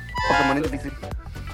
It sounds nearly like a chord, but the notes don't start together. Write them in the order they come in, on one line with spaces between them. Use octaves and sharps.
B5 A5 C5 G#5 F5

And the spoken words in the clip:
Pokémon en difícil.